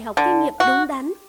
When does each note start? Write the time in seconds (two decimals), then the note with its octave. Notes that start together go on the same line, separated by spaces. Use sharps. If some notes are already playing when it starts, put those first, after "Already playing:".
0.17 D3
0.60 F#4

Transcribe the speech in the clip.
học kinh nghiệm đúng đắn